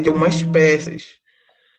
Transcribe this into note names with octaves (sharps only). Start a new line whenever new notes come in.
D#4
F3
E3